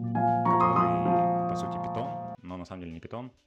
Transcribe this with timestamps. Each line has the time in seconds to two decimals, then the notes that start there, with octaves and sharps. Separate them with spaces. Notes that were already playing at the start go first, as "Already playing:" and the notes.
Already playing: A#2 F#3
0.15 F3 F5 G#5
0.45 F3 A#5 C#6
0.61 C6 D#6
0.76 F3 C6 D#6
1.05 F3